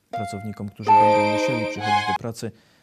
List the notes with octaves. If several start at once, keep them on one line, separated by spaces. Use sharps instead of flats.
F5
D#4 G#4 C5 A5 D7
F#5 G#5 C6